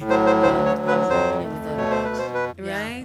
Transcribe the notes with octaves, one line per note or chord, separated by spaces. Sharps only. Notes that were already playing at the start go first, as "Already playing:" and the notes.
Already playing: A2
F#3 C5
C5
D2 C5
C#5
F#3
B4
F2 C5
A3
B2 C#5
C5
B4
B2
C5
B4